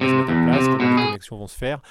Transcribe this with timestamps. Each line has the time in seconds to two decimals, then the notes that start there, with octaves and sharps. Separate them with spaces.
0.01 C3
0.28 E2
0.53 C3
0.80 B2
0.97 G#4